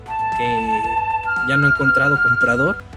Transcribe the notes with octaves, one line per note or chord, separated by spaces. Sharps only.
A5
F6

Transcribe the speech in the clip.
que ya no ha encontrado comprador